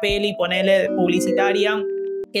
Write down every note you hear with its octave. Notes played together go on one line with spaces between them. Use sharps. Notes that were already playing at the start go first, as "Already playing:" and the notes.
Already playing: E5
D5
C#5
D5
G3 B3 D#4 F#4
C5
B4
F#4
G4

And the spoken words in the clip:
peli, ponerle publicitaria, que